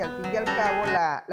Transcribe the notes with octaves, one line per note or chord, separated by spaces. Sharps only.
B3
F#3
G3 F#4 A4 A#5
G#4
D3 G#3 F#4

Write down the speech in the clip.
al fin y al cabo la,